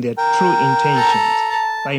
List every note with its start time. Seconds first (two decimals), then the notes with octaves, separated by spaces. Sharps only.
0.17 A#4 G5
0.94 A4 A#5
1.50 A5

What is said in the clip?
their true intentions by